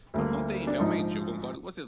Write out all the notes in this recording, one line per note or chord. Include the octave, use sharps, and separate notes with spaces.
D2 D3 G3 A#3
D4
A#1 G#2 F3 D#4